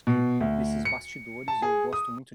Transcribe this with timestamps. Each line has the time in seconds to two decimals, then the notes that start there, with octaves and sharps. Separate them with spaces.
0.07 B2
0.40 D2
0.85 C#7
1.48 A5
1.62 G#4
1.93 D#6